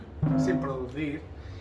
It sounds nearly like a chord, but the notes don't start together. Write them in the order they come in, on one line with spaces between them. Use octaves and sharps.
D#3 C#4 C4